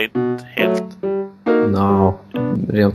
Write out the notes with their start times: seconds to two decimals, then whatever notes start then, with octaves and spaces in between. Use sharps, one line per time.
0.15 B2
0.59 F#3 A3
1.03 G3
1.46 A#3 D#4 F#4 A#4
1.90 G3
2.34 B3 D4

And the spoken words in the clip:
är inte helt No, rent